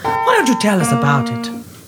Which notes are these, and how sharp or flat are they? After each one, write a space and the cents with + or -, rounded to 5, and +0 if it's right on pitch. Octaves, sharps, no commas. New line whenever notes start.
A4 +40 G5 +5 B5 +45
A#3 +0 F5 +15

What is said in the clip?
Why don't you tell us about it?